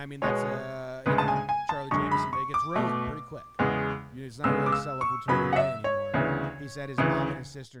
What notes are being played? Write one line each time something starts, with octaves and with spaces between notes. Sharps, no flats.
B2 G#3 B3 C#5
D2 C#3 G#3 B4
A5
G#5
G#5
A5
F#2 D3 G#3 C#6
B5
C#6
D6
B2 A3
E2 C#3 G#3 B3
C#2 C#3 G#3 B3 E6
D6
E6
C#6
F#2 C#3 F#3 B3 B5
F#5
E5
C#5
D2 C#3 E3 B3
D2 C#3 E3